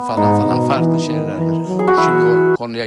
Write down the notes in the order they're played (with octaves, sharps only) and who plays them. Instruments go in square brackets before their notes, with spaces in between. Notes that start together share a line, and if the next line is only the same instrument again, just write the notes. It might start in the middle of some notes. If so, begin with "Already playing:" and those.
Already playing: [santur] B3
[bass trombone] G#2 [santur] D#4
[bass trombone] B2
E3
D#3
E3
F#3
[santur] G#4
F#4
[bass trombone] E3 [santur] E4